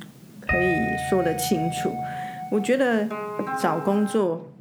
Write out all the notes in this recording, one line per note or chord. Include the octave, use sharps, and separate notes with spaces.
E2 C#3 D#5 F#5
G#3
C4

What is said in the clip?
可以说得清楚。我觉得找工作，